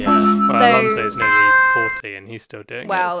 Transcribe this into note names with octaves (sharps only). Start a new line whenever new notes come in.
G#3 C#4 F4 E6
C5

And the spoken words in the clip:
Yeah. Well, so Alonso's nearly 40 and he's still doing well it.